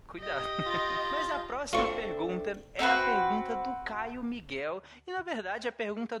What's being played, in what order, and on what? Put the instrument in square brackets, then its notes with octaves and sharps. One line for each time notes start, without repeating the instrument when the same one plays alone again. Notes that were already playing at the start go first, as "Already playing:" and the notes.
[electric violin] G4 D#5
[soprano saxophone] F4
[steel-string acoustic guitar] A3 C4 D4 [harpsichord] F4 C#6
[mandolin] C4 F#4 A#4 B4